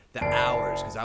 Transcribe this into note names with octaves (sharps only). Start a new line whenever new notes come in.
F#1 D5 A5 C7 D7